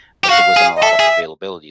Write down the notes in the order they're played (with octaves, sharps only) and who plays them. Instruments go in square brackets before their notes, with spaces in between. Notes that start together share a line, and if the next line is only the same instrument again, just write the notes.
[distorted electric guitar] G4
[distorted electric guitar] F#4 [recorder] F5
[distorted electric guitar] G#4
[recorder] D#5
[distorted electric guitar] A4 [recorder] E5
[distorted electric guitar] G#4